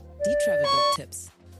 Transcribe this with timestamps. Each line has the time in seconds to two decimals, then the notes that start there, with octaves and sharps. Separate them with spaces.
0.20 D5
0.65 C#5 C#6
0.77 D5